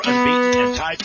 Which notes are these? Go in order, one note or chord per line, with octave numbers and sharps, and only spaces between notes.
B3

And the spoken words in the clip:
unbeaten and tied